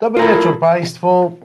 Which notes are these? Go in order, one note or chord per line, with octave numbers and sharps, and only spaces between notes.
E4 F4 A4 A#4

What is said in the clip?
Dobry wieczór Państwu.